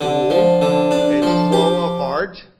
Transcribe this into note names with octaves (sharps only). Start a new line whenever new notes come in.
D3
F3
D3
D4
F3
G4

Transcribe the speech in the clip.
Fool and slow of heart